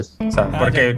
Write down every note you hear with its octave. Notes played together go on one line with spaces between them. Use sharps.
A3
F#1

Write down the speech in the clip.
O sea, Ah, porque ya, bueno.